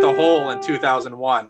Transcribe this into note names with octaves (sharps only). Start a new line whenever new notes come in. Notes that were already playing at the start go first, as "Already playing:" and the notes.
Already playing: G4